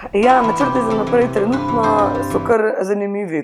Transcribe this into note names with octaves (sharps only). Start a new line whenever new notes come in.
F4
B3 E4
E3
C3 G4
E3
E3 A4
E3
C3
C3
G2 B4
E3
G2 C5
G2
G3
E3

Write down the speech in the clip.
ja, načrti za naprej trenutno so kar zanimivi.